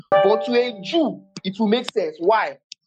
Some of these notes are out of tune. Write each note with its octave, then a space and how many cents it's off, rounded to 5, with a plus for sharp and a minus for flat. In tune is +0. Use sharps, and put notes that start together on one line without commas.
D5 +0 G5 +10